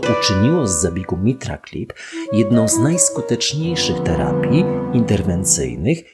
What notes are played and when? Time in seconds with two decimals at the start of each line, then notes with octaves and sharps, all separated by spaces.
0.03 B4 D5
2.13 E4
2.27 C#5
2.53 D#5
2.71 E4
2.93 C#5
3.15 A#4
3.61 F2 D3 G3 B3